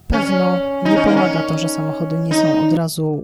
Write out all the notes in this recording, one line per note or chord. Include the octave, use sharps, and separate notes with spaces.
C#4
D#4
C#4
A#3
C#4
D#4